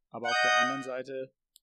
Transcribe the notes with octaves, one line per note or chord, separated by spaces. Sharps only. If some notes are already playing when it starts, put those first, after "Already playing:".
D#5 F#5 D#6 G6